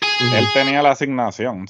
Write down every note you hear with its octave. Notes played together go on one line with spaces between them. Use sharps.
G#4 G#5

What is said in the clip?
él tenía la asignación.